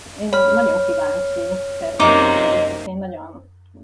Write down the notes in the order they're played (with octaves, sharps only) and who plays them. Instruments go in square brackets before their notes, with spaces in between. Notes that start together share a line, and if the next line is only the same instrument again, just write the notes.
[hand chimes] C#5 F6 [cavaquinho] B5
[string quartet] F#2 C3 A#3 [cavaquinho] D#4 D6